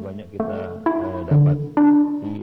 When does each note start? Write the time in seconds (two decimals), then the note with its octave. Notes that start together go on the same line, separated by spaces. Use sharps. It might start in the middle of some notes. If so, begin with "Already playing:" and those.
Already playing: A3
0.40 A3
0.86 E4
1.31 D3
1.77 D4